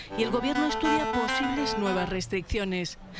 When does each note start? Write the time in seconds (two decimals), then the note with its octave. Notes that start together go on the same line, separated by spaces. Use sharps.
0.11 G2
0.21 B2
0.31 C3
0.40 B3
0.55 B3
0.69 A3
0.84 A3
0.99 A3
1.13 B3
1.28 C4
1.43 B3
1.57 A3
1.85 B3
1.96 G3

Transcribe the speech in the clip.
y el gobierno estudia posibles nuevas restricciones.